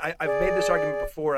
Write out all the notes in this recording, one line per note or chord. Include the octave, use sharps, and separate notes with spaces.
G#4 D5